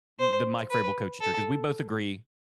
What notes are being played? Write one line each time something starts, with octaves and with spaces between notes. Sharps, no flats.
C5
B4
A4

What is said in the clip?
the Mike Vrabel coaching tree because we both agree